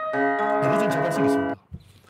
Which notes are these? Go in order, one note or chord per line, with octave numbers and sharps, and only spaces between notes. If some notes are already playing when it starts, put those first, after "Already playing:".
Already playing: D#5
C#3
G#3
E3
C#3
C#3